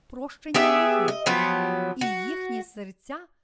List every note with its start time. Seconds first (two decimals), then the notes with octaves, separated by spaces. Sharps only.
0.54 B3 G4 G#4 E5
1.08 D#5
1.26 F3 F#3 B3 G4
2.01 F#4